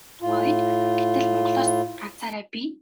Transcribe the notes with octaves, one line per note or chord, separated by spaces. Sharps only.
A2 F4